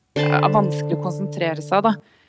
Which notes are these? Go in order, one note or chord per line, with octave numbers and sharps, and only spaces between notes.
D3 C5 A5 B5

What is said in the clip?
er vanskelig å konsentrere seg. da.